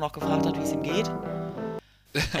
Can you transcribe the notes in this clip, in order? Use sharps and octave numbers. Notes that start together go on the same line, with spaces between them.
F#2 D#3 G3 D#4
F#2 D#3 G3 D#4
E3 G3 B3
E3 G3 B3
C3 E3 A3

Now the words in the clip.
noch gefragt hat, wie es ihm geht. Ja.